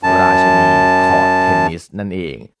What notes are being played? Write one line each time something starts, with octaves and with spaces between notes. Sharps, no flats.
F#2 A5